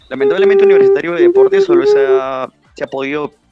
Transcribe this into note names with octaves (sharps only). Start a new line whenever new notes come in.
G#4
G4
F4
G4
G4
F4
G#4
G4